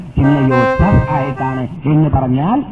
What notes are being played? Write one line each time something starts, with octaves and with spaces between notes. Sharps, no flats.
D#4 G4
C4 C5
G4
D#4
C4
G4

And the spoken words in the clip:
പിന്നെയോ സഫ് ആയിട്ടാണ് എന്ന് പറഞ്ഞാൽ